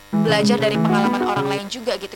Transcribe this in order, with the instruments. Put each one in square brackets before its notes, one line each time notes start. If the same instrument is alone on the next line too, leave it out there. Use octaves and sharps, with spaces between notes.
[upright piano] E3 [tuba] G#3
[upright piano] C#3
[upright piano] C#3 [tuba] G#3
[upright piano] C#3
[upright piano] E3 [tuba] A3
[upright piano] F#4
B3
F#4
C#3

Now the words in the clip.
belajar dari pengalaman orang lain juga gitu.